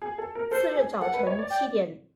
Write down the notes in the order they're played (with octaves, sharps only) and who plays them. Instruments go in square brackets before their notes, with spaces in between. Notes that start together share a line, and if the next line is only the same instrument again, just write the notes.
[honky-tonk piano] G#4
A4
A#4
[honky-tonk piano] A4 [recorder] C5
[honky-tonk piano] G#4
[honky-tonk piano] A4 [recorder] F#5
[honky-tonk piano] B4
C#5
D5
[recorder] G5